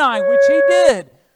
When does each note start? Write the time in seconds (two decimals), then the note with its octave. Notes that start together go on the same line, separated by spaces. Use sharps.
0.13 C#5